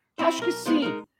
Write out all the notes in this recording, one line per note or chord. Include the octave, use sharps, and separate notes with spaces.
C4 E4 C5
B1 A#4
G#3 B3 F4 C5
G#3 D#4 A#4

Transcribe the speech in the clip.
Acho que sim,